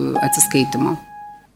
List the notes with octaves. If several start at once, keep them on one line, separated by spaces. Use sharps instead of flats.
G#5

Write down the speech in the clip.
atsiskaitimo.